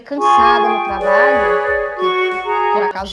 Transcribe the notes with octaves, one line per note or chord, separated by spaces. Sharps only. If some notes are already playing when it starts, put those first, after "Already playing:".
F4 G#4 G#5 C#6
G5
G#4 B4 C#5 D5
F#4 C#6
G#4 A#5